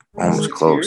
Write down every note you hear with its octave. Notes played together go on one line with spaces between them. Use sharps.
D#3 G#3